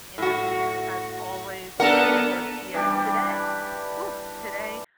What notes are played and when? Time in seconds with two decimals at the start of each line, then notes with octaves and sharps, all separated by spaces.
0.18 A2 F#4
1.80 B3 D4 A4 A#4 F#5
2.74 E3 G3 D4 G4